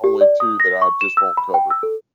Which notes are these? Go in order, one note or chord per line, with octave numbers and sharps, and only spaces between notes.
G4
D5
D#6
A#6
C#6
E7
E6
B5
G5
E6
A4